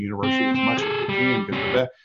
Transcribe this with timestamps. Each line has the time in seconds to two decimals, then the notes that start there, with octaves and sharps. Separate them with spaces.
0.23 C4
0.55 C4
0.78 G#4 A4
1.09 G3
1.52 G3 C#4